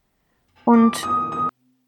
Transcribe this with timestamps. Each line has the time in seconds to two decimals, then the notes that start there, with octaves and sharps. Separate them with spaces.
0.73 D6
1.03 D#6
1.32 D#6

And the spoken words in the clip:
Und